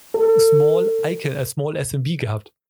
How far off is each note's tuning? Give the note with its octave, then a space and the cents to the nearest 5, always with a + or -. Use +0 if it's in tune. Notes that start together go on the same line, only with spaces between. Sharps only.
A4 +35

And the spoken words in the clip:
small Icon, äh, small SMB gehabt.